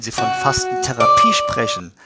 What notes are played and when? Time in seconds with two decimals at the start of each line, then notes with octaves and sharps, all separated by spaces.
0.18 F#4
1.00 D5